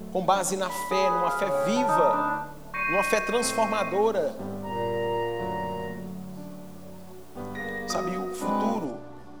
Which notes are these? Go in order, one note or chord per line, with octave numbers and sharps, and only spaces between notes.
B5
G#4
B4
F5
C#5
G5
A5
D#4
D4
C#6 G6 A#6 C7 C#7 D#7
A#2 A#5
A#3 G#4 A#6
F#4 D#6
F#4
G#3 C4 B4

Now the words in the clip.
com base na fé, numa fé viva, numa fé transformadora. Sabe, o futuro,